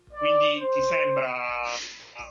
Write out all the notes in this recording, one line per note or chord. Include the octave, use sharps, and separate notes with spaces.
D5
C5